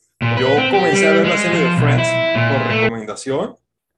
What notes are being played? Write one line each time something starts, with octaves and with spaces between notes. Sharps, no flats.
A#2
B4
C4
G4
G3
G#3
F3
B1
E4
A#2
A3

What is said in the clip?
Yo comencé a ver la serie de Friends por recomendación,